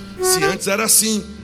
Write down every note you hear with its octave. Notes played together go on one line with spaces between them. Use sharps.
F#4
G4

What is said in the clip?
Se antes era assim,